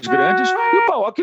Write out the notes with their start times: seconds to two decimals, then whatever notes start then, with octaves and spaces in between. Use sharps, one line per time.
0.08 F#4
0.56 A#4